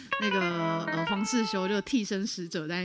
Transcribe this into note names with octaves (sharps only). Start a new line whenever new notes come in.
C#5
C5
B4
F4
E3 G#3 C#4 E4
D#4
E4
A#4
A4